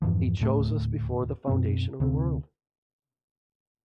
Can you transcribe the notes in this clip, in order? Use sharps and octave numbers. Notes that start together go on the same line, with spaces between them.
F2 G#2 E3 F3
D#1 D2 A2 A3
F#2 B2 C4
D2 C3 C4